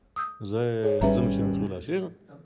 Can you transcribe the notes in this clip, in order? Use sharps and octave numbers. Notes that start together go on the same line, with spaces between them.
D#6 E6 G6
G#4 C#5
G#1 G3 C#4 B4 E5 A#5